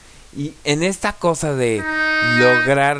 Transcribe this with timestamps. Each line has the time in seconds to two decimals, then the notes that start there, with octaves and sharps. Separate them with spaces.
1.79 D#4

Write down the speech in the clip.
Y en esta cosa de lograr